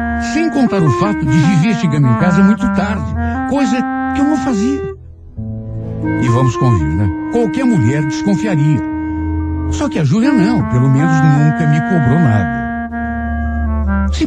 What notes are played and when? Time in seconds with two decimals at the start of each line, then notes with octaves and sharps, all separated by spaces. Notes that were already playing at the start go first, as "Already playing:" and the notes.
Already playing: A#3
0.66 G4
0.86 F4
1.05 D#4
1.24 D#4
1.43 C4
1.62 A#3
1.82 A3
2.01 A3
2.19 G3
2.58 G3
2.96 A3
3.15 A#3
3.34 C4
3.53 C4
4.49 G4
6.02 D#4
6.27 F4
6.52 F4
6.78 D#4
10.22 D#4
10.60 A3
10.98 C4
11.37 A#3
12.89 A#3
13.65 A3
13.85 G3